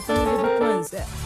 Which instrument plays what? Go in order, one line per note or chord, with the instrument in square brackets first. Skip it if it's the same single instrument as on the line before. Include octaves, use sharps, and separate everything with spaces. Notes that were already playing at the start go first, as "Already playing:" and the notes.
[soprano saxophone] D4 [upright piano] A4
[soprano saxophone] C#4 [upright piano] A4
[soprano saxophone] C#4
[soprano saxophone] C4 [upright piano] A#4
[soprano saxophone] D4 [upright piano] A4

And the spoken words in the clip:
família do Kwanza.